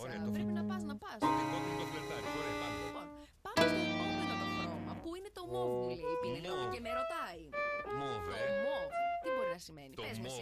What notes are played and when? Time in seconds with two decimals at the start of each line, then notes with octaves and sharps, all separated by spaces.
0.11 G#2 G#3
1.22 A1 C#3 D#4 G#4 A#5 C6 B6
2.23 D4
3.57 G2 F3 A#3 D#4 E4 G4 B4 G5
5.43 B2
6.02 B4
6.46 F#4
6.84 E5
7.54 D5
7.87 G#4
8.39 C#5
8.93 F5
9.24 C5